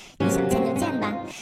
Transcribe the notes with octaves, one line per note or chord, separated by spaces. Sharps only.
C3 F#3 A#3 C#4
C4
C#4
D#4
F4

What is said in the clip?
你想见就见吧。